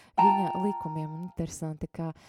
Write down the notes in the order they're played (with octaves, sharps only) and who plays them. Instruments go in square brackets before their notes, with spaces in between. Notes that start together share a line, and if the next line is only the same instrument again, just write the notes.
[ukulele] F4 G5 A5 A#5